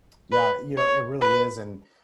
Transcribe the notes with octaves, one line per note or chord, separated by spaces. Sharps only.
B4
C#5
B4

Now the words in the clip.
Yeah, you know, it really is. And,